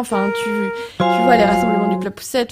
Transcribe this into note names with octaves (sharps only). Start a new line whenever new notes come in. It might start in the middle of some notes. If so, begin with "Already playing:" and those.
A#4
F#3 F4 C5 F5 G#5